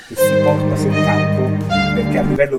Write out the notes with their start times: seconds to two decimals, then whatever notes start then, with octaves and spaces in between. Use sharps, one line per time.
0.17 G#2 D#3 G3 C5
0.93 D#5
1.70 D2 D3 G3 F5